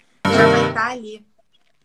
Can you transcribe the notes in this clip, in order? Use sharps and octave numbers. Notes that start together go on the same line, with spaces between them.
G2 C3 D#3 A#3